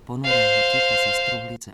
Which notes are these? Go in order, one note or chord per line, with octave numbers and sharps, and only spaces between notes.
C5 F5